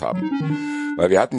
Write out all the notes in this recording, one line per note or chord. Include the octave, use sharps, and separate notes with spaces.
F#3
D#4
C#4
D#3
D4